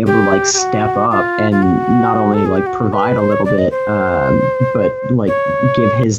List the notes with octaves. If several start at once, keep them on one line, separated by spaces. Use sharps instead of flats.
G4
G4
F#4
F4
F4
F#4
A4
G#4
G4
F#4
B4
C5
C#5
D5
D#5
C5
C#5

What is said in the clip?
able to like step up and not only like provide a little bit, um, but like give his